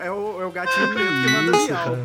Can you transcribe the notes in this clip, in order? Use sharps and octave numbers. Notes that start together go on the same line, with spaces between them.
C5
F#4
B6
G#4